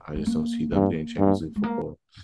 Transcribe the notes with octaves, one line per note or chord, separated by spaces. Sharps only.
G#3
A#3
G2 A#3
G2
G#3
A#3